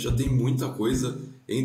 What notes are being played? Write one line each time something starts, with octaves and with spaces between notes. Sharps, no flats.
A#2
C3
D#3